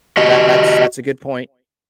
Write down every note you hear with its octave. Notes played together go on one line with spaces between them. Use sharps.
F#4 G4 D#5